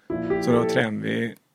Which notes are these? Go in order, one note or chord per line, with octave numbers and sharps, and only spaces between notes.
A#2 F3 E4
G4
A4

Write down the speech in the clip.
Så då tränade vi